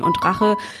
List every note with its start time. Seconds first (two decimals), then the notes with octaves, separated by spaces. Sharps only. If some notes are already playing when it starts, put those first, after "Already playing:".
0.03 B5
0.22 C#6
0.41 B5